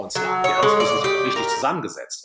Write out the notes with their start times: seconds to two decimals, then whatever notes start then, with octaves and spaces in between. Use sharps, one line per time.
0.15 F#3
0.44 C#5
0.63 G#3
0.80 D5
1.04 G4
1.36 A#4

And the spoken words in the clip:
uns lag. Wir haben es bloß nicht richtig zusammengesetzt.